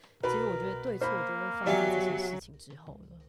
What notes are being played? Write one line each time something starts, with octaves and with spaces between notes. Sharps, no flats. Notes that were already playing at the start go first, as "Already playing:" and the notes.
B2 A#4 B4 B5
A#3 C5 B5
F#3 G3 B3 D5 E5 F5 G#5